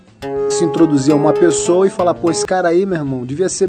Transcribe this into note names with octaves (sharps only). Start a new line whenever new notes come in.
C#3
C#4
D#4
G#3
A4
B2
A3
A#2
G#3